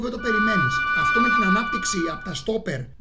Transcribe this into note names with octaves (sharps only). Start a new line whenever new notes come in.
D6 F#6